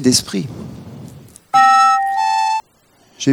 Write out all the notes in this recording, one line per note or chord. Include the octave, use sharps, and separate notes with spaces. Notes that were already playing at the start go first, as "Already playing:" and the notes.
G5 E6 A#6
A5